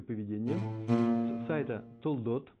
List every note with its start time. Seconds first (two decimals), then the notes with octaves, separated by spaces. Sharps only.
0.48 A2
0.89 A#2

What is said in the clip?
поведение» с сайта Толдот,